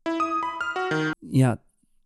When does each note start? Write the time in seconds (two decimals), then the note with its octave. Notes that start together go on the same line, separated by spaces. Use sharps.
0.06 E4
0.20 D#6
0.43 B5
0.61 F6
0.76 F#4
0.91 D#3